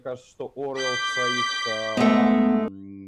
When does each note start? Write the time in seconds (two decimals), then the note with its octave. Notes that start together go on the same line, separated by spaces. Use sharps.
0.78 D6 G6 B6
1.97 G#3 A3 B3